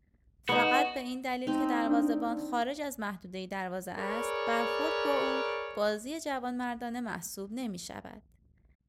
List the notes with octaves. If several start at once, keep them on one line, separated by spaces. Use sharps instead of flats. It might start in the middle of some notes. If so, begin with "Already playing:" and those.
B3 D#4 F#4
C4 D#4
D4
G#4 A#4 B4 C#5 D5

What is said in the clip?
فقط به این دلیل که دروازهبان خارج از محدوده دروازه است برخورد با او بازی جوان مردانه محسوب نمی شود.